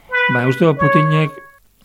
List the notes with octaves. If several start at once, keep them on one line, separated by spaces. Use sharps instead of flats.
B4
C#5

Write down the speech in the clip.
baina uste Putinek,